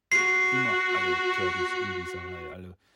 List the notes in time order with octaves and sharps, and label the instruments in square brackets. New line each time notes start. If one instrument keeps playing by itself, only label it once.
[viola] F#4 [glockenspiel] C7